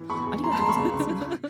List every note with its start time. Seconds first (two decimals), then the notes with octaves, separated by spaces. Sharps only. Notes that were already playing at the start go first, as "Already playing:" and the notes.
Already playing: E3
0.10 E2 B5 C#6
0.26 E2
0.44 F#3 A#5 C6
0.51 A5 B5
0.60 E2 A#5 C6
0.69 B5 C#6
0.76 C#2
0.93 C#2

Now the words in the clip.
ありがとうございます。